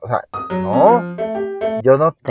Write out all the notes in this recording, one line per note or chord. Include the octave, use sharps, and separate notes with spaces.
D#6
F#3
C#4
F3
A3
G4
A3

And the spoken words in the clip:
O sea, no, yo no,